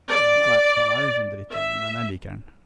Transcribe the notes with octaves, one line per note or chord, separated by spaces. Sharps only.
D5
E5